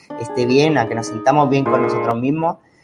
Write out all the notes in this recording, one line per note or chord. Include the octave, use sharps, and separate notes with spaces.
D4
G#4
D5
D5
D#4
D#4
D#4
D#4
A#2 G#3
D4